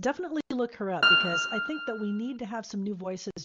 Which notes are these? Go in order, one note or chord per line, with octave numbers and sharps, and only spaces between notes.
F6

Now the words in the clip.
Definitely look her up because I think that we need to have some new voices